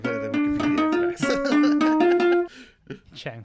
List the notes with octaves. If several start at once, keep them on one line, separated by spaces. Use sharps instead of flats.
C#4
D4
D#4
D4
D#4
F4
C#4
D4
D#4
F4
F4